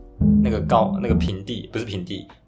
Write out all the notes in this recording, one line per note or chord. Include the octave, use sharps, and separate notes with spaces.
D#2 D#3 G#3
G3
D#2 F3 A#3